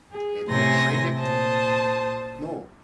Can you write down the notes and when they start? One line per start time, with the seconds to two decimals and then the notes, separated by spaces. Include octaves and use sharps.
0.12 G#4
0.50 A2 C3 C#4 G#5 C6 A#6
1.20 A#2 C5 A5 D#6